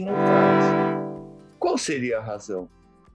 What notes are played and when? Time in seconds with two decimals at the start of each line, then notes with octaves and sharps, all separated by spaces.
0.12 D3 G3 B3 E4